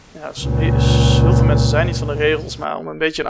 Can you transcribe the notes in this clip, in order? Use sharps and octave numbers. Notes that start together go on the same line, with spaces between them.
C#2 A#2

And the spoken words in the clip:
Ja, dus heel veel mensen zijn niet van de regels, maar om een beetje een